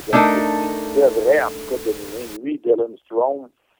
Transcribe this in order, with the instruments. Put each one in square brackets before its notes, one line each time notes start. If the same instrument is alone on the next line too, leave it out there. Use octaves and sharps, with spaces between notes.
[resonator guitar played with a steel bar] A3 D4 D#4 A4 A#4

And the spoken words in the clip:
gars qui, qui devraient, en tout cas, dominer. Lui, Dylan Strome,